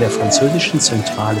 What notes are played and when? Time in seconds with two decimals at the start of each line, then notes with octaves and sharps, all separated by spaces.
0.05 G4
0.12 A4
0.20 F5
0.28 D#5
0.35 E5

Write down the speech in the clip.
der französischen Zentrale